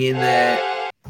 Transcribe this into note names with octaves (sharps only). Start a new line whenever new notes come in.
G4 A4 C5 F5 F#5 G#5